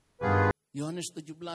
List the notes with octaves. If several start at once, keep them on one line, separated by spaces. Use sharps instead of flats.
G2 D#3 B3 F4 G#4 B4